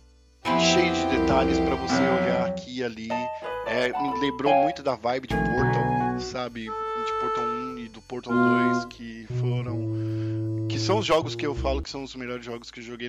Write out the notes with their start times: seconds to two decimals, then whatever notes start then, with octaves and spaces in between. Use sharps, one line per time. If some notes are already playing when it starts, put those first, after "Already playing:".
0.45 F2 E3 B3 C4 G4
1.13 C2
1.89 C2 C3 F#3
3.10 D#5 A5
3.42 G#4 B4 D#5
3.66 C#5 D5 E5 A5
3.93 F#5 A5 B5
4.08 A4 B5
4.46 C#5 F5 G5 G#5
5.30 A#1 C3 D#3 A3 G#5
5.58 B1 B2 D3 F#4 A#5
6.01 F#4
6.68 A4
8.30 B2 F4
9.30 B2
9.68 A2
11.22 A#2
11.57 C2